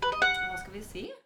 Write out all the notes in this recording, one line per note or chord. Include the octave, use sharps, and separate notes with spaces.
B4
D#5
F#5